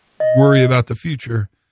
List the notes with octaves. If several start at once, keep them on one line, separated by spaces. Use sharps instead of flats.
D#5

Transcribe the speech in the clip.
worry about the future,